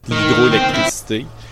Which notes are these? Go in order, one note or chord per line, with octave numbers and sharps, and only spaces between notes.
D#3
C4
E4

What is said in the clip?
L'hydroélectricité,